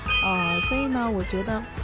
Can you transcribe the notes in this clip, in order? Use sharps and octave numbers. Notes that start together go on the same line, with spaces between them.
D#6 D#7 G7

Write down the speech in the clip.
呃，所以呢，我觉得，